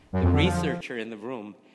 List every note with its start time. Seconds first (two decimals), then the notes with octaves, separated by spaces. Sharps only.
0.13 F#2
0.22 F2
0.32 D3
0.42 F3